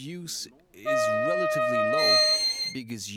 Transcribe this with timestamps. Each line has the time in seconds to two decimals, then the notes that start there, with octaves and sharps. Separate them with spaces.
0.87 D#5
2.00 C7